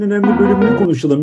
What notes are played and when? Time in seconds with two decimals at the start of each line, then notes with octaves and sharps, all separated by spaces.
0.24 B3
0.28 F2 A#3
0.45 B3
0.62 C#3 F3 B3 F4 A#4